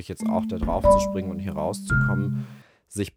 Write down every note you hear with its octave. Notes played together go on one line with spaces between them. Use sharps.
A3
C#4
G3 D5 B5
C3 G#3 F6